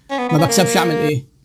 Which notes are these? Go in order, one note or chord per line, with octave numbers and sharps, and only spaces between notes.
C#4
B3
B3
C#4
A#3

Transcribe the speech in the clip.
ما بكسبش اعمل إيه؟